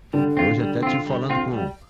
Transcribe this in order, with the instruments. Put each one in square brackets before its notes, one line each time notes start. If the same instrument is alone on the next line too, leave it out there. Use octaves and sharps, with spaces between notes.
[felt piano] D3 [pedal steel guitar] G3
[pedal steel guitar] C4 F4
G3
C4 F4
G3
C4 F4
G3